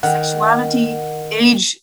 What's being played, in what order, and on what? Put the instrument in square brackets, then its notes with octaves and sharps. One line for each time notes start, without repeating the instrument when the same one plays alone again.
[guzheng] D#3 [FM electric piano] F#5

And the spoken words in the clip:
sexuality, age,